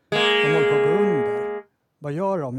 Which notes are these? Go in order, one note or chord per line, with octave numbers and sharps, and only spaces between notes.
G#3 A#3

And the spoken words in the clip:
De håller på att gå under. Vad gör de?